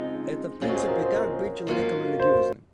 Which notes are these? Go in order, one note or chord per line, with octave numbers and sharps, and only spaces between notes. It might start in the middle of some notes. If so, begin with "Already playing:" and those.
Already playing: C#3 F3 G#3 C4 D#4
A#2 F3 G#3 C4 C#4 F4
F#4
G#4
A#4
C5
A#4
G#2 F#3 A#3 C#4 F4
C5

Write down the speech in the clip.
это, в принципе, как быть человеком религиозным.